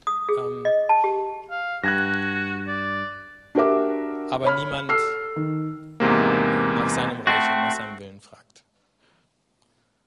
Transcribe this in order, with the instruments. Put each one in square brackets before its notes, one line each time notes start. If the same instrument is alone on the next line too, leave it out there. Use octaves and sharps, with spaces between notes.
[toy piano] D#6
G#4
D#5
A5
G4
[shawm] F5
[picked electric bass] G2 [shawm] F#4 [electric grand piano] F#6 G#6 A#6
[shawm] D5
[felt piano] D4 F#4 G4 A#4 E5 D6
C#5 B5 F6
A4 E6 F6 C7
D#3
[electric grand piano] E2 G#2 C3 A#3
[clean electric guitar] A3 C4 F#4